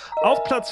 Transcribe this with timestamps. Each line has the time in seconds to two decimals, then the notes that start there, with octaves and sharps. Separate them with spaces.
0.12 A#5
0.17 D#5
0.22 A#4
0.26 G#5
0.31 E5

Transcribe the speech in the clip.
Auf Platz